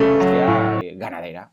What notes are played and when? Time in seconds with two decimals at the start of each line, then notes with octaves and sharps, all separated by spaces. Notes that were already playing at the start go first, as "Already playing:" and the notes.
Already playing: C#3 A3
0.20 F#3
0.47 A2